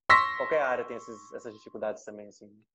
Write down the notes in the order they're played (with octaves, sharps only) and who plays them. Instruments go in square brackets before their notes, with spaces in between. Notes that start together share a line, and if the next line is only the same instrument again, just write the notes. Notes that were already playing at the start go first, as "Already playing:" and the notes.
[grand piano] C6 C#6 E6 A#6 B6